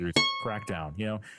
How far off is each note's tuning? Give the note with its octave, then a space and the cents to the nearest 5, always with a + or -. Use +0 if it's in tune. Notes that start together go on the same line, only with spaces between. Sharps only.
C#6 -20